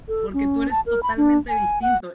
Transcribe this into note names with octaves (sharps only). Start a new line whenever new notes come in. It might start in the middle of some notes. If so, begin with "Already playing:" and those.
A4
C#4
A5
A#4
B5
D4
G#5
F#5